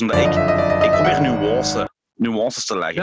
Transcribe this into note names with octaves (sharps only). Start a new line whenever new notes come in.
F#1 F2 D3 F3 D5
D#5
E5
D#5
D5
D#5
D#5
E5
G#1 G#2 D#3 F#5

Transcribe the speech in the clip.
omdat ik, ik probeer nuance, nuances te leggen.